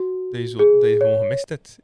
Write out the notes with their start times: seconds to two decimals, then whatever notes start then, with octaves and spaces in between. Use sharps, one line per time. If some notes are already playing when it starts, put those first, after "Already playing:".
Already playing: F#4
0.59 G#4
1.01 C#5